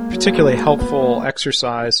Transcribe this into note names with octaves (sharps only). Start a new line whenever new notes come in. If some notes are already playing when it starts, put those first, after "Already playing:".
Already playing: G#3 A#3
F#3
A#3
G#3
A#3
B3
A#3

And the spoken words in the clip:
particularly helpful exercise